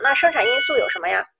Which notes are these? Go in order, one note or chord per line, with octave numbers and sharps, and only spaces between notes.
F#6
C#7 F#7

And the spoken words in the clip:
那生产因素有什么呀？